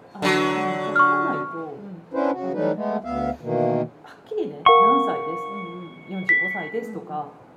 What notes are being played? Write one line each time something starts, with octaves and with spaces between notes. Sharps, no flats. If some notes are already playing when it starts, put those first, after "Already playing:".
D3 F#3
C#6 F6
B3 C#4 D4 E4 B4 C5
C#3 F#4
E3 F#3 G3 A3 D#4 B4
G#3 A3 B3
D2 B3 E5 F5
B2 D#3 E3 A#3
A#4 F5 F#5 C#6
B6